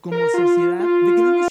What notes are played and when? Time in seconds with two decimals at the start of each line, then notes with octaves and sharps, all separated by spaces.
0.11 A#4
0.34 F4
0.79 F4